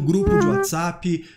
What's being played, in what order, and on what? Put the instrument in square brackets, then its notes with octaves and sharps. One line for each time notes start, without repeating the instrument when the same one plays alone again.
[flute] G4
[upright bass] G#3 [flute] G#4
[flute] F4
G4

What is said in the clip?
grupo de WhatsApp,